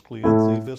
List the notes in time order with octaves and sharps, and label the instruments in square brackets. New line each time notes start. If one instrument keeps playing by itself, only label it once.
[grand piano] A2 A3 E4